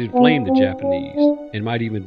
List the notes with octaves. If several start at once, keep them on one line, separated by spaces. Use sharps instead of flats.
B3
C4
C#4
D4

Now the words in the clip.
inflame the Japanese and might even